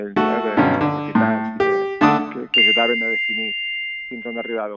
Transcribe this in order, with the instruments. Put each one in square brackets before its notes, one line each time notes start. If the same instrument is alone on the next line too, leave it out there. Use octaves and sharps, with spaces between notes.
[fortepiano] A3 F#4
G2 B2 D3 F#3 C#4
D3
A2
G4
D3 A3 D4 F#5 A5 D#6
[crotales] C7 F7